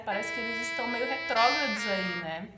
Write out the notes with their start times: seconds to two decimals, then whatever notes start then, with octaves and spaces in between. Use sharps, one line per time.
0.12 E4
1.35 D4
1.78 A#3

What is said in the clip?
Parece que eles estão meio retrógrados aí, né?